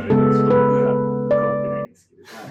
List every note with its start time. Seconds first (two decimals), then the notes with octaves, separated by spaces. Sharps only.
0.10 C#3 G#3 B3 A4
0.50 B4
1.31 D5